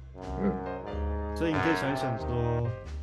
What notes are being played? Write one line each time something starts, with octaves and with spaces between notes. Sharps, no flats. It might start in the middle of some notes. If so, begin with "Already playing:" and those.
F#2
G#2
F#2
C3
D#3